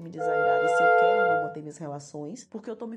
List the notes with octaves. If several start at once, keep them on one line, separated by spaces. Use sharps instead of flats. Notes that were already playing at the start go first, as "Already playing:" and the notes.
A4 B4 F5